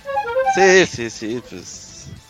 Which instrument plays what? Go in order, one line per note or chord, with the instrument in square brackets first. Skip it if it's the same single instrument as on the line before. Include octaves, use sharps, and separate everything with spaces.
[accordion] C#5
G#5
A#4
C5
G5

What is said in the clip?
Sí, sí, sí, pues...